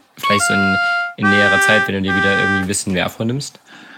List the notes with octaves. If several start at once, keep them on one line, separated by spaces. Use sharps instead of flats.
C#6
F5
G4
G4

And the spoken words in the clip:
vielleicht so in, in näherer Zeit, wenn du dir wieder irgendwie ein bisschen mehr vornimmst?